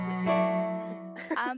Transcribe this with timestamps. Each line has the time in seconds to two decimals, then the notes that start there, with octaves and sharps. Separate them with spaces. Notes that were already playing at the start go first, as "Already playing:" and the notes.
Already playing: B2 F#3 B3
0.26 A3 E4 D5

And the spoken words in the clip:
to at the end. Um,